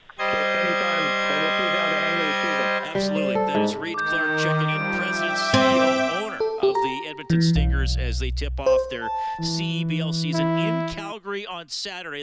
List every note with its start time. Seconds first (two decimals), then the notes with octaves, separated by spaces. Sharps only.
0.19 G3 C5 D#5 G#6
2.95 G3
3.16 C5
3.35 A4
3.55 G#2
3.94 D#3 D6 G6
4.69 F3 G3 D7
5.06 E5 G5 D6
5.54 C4 E6 B6 E7
6.40 A4
6.63 G4
6.75 A#5
7.30 E3
7.56 B1
8.66 C5
9.01 A5
9.39 E3
10.34 E4